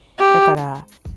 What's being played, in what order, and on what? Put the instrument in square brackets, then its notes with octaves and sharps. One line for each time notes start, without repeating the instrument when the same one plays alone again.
[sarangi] G4